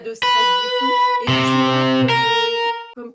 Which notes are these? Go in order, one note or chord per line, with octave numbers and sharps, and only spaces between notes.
B4
C3
A#4